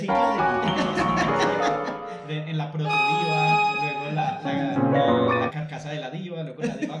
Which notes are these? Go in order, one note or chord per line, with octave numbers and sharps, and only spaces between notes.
C#4 A#4 F5 G5 A5 B5
F#4 G#5 D6
G#1 F#3 G7
A#1 C#6
D4 G#4 A#4 B4 C#5
A4 F5 D#6
G#4 D#6
G5
C#4
A#2 C#3 C4 C#4
B4 C#5 D5 F5 A#6
F#2 A#2 B3 C6
C#6 D6 A6 D#7